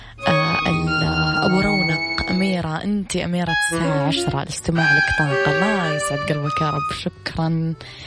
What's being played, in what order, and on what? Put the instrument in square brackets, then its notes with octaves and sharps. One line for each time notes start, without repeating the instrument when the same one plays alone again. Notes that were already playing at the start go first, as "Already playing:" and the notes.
[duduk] C#5 [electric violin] C#6 D#6
[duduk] D#3
[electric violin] F6
C#7
[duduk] E3
[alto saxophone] G#5
E3
C#4
F4
[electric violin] G5 G#5
G4 C#5
D5
D#6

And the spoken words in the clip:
آه، أبو رونق أميرة أنت أميرة الساعة عشرة الاستماع لك طاقة. الله يسعد قلبك يا رب. شكرا